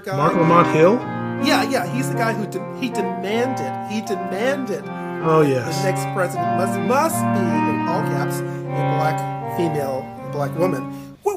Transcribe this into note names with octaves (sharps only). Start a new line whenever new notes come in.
C3 D#3 G3
A#2 F3 G#4
C#4
C#3 F3 C4
A#3
C3 F3 C4
A#3
A#2 G3 C4
C3 G3 F4
G4
C3 F3 G4
G#4
C#3 G3
G4
A#2 G3 F4
G4
A#2 G3 F4
D#4
C#3 F3
C#3 G3 C4
A#2 G3 A#3
C#3 G3 C4
C#4